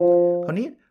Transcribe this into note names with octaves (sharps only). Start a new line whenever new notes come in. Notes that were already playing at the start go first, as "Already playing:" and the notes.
Already playing: F3